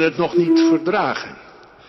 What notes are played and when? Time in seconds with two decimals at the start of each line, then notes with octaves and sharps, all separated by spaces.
0.33 F4
0.44 E4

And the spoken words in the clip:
het nog niet verdragen.